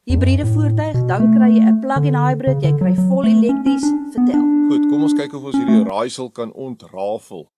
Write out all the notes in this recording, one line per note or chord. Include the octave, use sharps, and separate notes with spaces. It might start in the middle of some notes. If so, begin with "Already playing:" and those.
E2
F#2
A2
B2
A3
D3
C#3
D3
F#3
F#3
A3
C#4
C#4
D4
B3
D4
C#4
A3